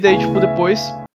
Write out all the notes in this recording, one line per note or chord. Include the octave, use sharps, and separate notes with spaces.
D2 C#3 E3 B3 G#5
E5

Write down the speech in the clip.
daí, tipo, depois